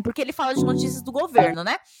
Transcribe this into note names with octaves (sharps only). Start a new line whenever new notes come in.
F#2 D3 F#3 B3
E3 F#5